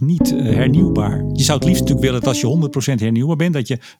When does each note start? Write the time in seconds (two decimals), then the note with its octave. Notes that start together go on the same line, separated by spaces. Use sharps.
0.20 B3 C#4 D4
0.49 F#1 B2 D3
0.76 G#1 E2 C#3 E3
1.05 G1 G#3
1.62 B1 C3
2.23 D4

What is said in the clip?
niet uh, hernieuwbaar. Je zou het liefst natuurlijk willen dat als je 100% hernieuwbaar bent, dat je